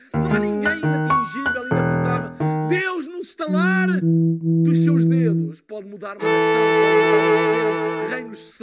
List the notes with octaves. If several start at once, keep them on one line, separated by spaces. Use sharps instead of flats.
D#2
G#3
F#6
D#3
C#6
F#6
E1
D#3
F#3
E3
E3
E3 A4